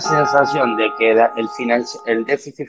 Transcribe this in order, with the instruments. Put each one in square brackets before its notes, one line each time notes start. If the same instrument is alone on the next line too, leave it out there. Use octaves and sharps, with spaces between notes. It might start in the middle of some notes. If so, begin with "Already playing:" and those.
[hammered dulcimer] G#4 F5 F#5 A5